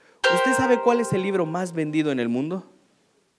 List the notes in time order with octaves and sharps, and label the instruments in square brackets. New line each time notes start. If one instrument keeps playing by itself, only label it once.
[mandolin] G4 A#4 C5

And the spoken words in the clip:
¿Usted sabe cuál es el libro más vendido en el mundo?